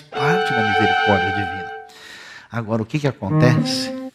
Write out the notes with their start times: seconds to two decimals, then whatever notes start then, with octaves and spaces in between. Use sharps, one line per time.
0.14 A4 F#5 G5
3.30 D#3
3.62 C4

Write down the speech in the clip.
parte da misericórdia divina. Agora, o que, que acontece